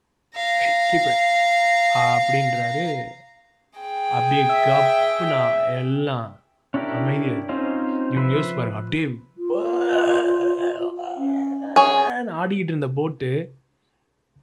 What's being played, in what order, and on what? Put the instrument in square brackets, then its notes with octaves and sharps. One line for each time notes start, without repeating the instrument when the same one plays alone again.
[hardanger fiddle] F5 A#5
[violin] G#4 G5
[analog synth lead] E5
[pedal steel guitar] C#4 D4 E4 G4 A#4
C4 C#4 D#4 F4 C5
F3 B4 C5 E5
[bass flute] F4
C#4
[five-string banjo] G#4 C#5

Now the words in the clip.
கீப் இட் அப்படின்றாரு அப்படியே கப்புனா எல்லாம் அமைதியாயிருது இவங்க யோசிச்சு பாருங்க அப்படியே ஆடிக்கிட்டு இருந்த போட்டு